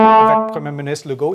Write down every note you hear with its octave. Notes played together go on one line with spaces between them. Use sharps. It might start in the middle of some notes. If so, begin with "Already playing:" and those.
Already playing: A3